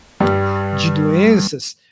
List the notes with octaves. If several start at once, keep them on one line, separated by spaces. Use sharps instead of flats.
G2 G3